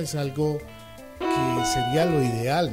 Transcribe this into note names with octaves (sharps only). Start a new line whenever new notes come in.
E4 F#4
F#5
F#4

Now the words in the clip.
es algo que sería lo ideal,